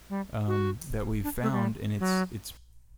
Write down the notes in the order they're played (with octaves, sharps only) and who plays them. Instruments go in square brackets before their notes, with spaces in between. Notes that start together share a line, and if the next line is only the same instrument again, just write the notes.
[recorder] G3
F#4
D4
A3
G3
F#3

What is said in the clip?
um that we've found and it's it's